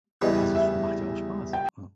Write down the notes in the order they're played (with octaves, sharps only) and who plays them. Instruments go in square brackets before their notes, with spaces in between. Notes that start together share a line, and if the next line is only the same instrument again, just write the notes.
[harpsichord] E2 C#3 E3 G3 B3 [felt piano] D#5
[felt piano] E5
G5